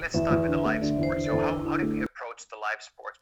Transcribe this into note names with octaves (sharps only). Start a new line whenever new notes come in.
E2 E5
E2
D3
A3
D3 D5
E2
C5
D3
A4
E2
D4
D3 E4
D3
A3